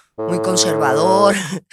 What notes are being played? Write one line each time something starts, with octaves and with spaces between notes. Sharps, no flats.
A2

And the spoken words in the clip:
muy conservador,